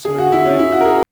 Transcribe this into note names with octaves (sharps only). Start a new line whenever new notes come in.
G#4
F#4
E4
C#4
E4
F#4
A#4
G#4